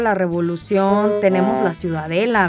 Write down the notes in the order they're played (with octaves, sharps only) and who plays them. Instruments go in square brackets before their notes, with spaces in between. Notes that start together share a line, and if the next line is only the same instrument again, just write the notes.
[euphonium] G#3
C3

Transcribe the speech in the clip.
la Revolución, tenemos la Ciudadela,